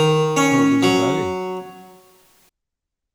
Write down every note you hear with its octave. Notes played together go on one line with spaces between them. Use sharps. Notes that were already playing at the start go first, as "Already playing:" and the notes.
Already playing: D#3
C#4
F#3